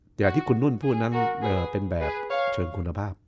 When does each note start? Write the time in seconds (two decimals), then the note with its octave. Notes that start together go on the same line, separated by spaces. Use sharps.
0.23 F#4
0.83 G#4
1.13 F#4 A#4
1.42 G#4 B4
2.01 G#4 B4
2.31 C#5 F5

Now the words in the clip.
อย่างที่คุณนุ่นพูดนั้นเออเป็นแบบเชิงคุณภาพ